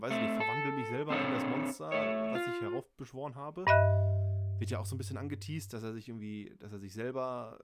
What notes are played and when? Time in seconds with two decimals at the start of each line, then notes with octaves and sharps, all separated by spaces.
0.10 A3 C4
0.40 A4
1.10 C4 D4 A4 C5 C#5
1.92 A3 C#5
2.35 F4
3.67 G2 D#5 E5 F#6